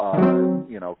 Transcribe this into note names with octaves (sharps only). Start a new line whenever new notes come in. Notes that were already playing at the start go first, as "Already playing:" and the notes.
D#3 F#3 C4